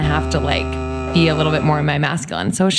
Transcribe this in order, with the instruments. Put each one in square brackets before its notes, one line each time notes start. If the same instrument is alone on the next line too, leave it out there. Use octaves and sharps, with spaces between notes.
[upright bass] D#2 D4 [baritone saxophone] C3